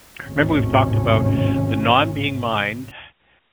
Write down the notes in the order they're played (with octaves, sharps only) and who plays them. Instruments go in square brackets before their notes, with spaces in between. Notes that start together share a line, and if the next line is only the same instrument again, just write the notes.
[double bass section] G#1 D#2 A2 C3 C#4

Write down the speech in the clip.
remember we've talked about the non-being mind